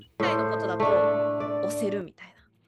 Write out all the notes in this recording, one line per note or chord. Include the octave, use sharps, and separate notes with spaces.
A2 C5
A3 D4
D5